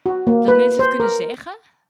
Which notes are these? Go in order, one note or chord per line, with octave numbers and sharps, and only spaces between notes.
F#4
A#3
B4
C5
A#4